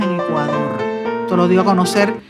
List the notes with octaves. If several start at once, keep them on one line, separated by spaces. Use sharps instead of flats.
F3 C5
D5
A#2
D5
D5
A3 C5
A3 A4
A#2 A#4
A#2
A3
A#2 G4
A4
A#4